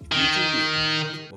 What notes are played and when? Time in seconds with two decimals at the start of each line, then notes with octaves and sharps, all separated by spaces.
0.12 D#3